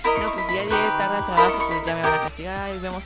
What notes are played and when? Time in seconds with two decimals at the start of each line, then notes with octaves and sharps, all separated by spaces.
0.04 E4 A#4 D#5 B5
0.15 C#6
0.27 C#6
0.38 B5
0.49 B5
0.60 C#6
0.70 D#4 G4 B4 C#6
1.37 E4 A#4 D#5 B5
1.48 C#6
1.60 C#6
1.71 B5
1.87 G#5
2.03 G4 A#4 D#5 G#5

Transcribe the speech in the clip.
no, pues si ya llegué tarde trabajo, pues ya me van a castigar y vemos